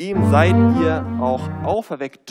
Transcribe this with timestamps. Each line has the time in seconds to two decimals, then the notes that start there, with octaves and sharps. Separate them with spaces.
0.14 G2 A3
0.44 A#3
0.74 F#2 C4
1.05 A#3
1.36 F#2 D#3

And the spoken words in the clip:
ihm seid ihr auch auferweckt